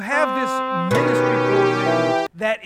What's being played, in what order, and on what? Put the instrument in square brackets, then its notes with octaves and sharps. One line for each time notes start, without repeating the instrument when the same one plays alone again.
[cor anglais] C4
[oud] B2 D#3 [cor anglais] C#4 [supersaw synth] G4 [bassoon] B4
[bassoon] E3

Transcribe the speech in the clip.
have this ministry program that